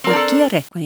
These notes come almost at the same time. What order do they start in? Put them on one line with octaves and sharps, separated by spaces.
C4 A#4 D5 D4 A4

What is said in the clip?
og gera eitthvað